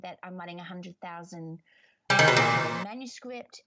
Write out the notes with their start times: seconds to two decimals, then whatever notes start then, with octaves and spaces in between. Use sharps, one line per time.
2.10 G3
2.19 D#3
2.28 B2
2.37 A#2